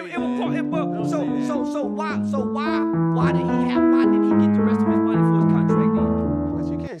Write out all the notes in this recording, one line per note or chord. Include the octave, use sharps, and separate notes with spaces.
B3
D3
F3
D3
B3
D4
G#3
G#2
A3
E4
E3
F2
B3
E4
G#3
G#2
A3
E4
E3
G#2
A3
E2
D3
E2